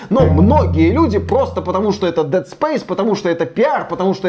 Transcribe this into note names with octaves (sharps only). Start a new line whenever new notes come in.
F2 D#3